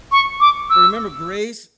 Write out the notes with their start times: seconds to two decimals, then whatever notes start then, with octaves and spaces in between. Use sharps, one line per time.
0.12 C#6
0.40 D6
0.70 E6